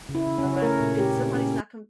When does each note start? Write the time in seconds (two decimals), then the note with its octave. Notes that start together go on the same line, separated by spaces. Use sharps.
0.09 C#3
0.15 E4
0.27 C#3
0.38 C#4
0.45 C#3
0.56 C#5
0.62 A3 A#4
0.80 A#2
0.98 A#2 G4
1.16 A#2
1.34 A#2 C#4